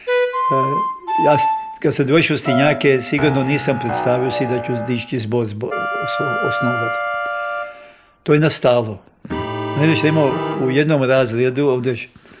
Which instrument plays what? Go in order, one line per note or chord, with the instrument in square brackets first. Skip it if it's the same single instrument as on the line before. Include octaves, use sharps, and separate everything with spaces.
[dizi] B4
C6
A5
[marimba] B3 C#5 [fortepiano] E5 F5
[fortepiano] C2 [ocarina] G#5
[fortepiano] B1 [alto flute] D5 [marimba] F#5 G5 A#5
[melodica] D5 F5
[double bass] A2 [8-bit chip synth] D#4 G4 B5
[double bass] D#3 E3